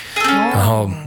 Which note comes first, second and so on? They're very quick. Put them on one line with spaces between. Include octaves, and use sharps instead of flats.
G#4 A4 C4 C#4